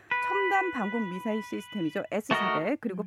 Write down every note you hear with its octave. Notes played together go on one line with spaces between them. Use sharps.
B4
A3 F#4 A#4 D#5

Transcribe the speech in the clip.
첨단 방공 미사일 시스템이죠. S400 그리고 음.